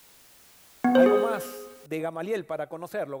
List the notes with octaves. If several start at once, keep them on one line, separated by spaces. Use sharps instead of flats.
B3
C5
G#4